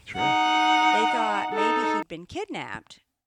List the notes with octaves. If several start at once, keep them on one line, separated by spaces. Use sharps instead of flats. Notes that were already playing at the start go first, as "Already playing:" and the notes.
D#4 F#5
D#4 A4